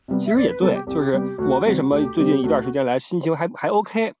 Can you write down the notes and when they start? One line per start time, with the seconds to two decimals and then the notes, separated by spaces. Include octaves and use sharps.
0.08 C3 G3 B3
0.26 E5
0.34 C2 D5
0.48 B4
0.61 C3 G3 B3 A4
0.74 G4
0.86 C2 G4
1.13 C3 G3 B3 G4
1.38 D2 F#4
1.65 C3 G3 C4 F#4
1.91 D2 G4
2.17 C3 G3 C4
2.44 D2 F#4